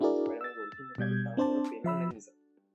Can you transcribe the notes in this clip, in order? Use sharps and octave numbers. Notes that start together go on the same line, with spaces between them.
D4 E4 F#4 G#4 A#4 D5
E6 A6
B2 G3 G6 G#6
C4 D4 C5 D5 A5
F3 E5 B5 E6